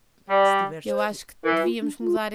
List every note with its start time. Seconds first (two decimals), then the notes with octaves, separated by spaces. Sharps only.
0.30 G3 D5
0.87 C5
1.44 E3 A#4
1.63 F4
1.81 D4
2.00 F4